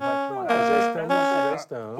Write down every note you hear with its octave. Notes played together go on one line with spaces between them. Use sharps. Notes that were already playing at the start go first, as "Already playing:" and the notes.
Already playing: C#4
A#3
C#4